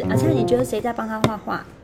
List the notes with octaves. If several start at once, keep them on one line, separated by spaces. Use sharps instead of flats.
F#2
C3
C3
F3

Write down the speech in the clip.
阿灿，你觉得谁在帮她画画？